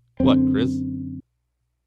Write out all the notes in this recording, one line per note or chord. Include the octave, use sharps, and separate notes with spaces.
F#2 D3 C4